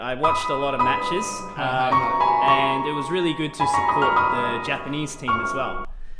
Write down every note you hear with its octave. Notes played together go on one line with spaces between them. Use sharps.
B5 D#6
B5 D#6
A#5 C#6
G#5 B5
A#5 C#6
G#5 B5
A#5 C#6
B5 D#6
C#6 F6
B5 D#6
C#6 F6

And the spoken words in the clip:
I watched a lot of matches, Hi, hi, um, hi. and it was really good to support the Japanese team as well.